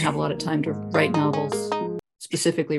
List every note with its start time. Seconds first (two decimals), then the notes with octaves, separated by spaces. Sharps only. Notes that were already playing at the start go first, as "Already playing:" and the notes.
Already playing: C#2
0.09 A#3
0.38 D#3
0.66 G#2
0.94 F4 G#4
1.14 D#4
1.23 G#3
1.33 C#4
1.52 G#3 A#3
1.72 D#4
1.81 F3